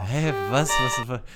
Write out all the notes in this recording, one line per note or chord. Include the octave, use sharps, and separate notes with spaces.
G4
D5 A#5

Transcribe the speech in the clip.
Hä, was, was, was,